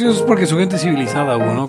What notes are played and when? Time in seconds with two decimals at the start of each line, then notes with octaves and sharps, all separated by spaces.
0.05 G#2 D#3 A#3 A#4
0.17 A#4
0.27 G5
0.73 D#5
0.84 F5
0.95 G5
1.06 C5
1.15 G#5
1.23 G5
1.40 F3 G#3 D#5